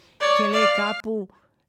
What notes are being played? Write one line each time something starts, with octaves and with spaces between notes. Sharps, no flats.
C#5 D5
D5 F5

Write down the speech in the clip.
Και λέει κάπου